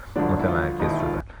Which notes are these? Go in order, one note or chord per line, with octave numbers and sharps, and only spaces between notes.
G1 F2 D3 F#3 D4
E4
F4
E1 D#2 D#3 D#4
E4
F4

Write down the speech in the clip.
متمرکز شدن